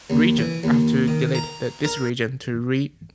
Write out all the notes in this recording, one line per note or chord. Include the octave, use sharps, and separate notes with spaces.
D#2
E3
D#2
D#3
A#5
A#4